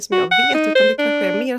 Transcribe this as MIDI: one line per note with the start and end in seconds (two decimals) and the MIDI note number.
0.12 0.24 66
0.31 0.53 78
0.54 0.73 63
0.75 0.91 72
0.98 1.42 62